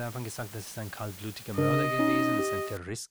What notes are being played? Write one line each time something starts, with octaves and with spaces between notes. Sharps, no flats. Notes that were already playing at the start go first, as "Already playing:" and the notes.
C#3 D4 A#4 D#5
C#4 D#4
G4